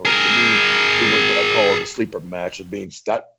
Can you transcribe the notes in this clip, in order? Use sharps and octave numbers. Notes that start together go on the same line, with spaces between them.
G#4 A#4